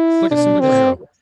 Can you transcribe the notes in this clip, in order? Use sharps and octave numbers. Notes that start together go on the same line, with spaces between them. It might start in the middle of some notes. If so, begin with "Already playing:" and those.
Already playing: E4
D4
C4